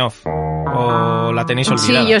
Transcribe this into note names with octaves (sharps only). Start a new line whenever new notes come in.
D#2
C#3
E3
D3